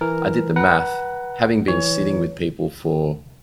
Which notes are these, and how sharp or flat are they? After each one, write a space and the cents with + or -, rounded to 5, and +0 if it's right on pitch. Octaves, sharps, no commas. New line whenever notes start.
E3 +0 A#4 +0
B4 -20 F#5 +15 A#5 +0
E3 +0 C#5 +20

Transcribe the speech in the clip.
I did the math, having been sitting with people for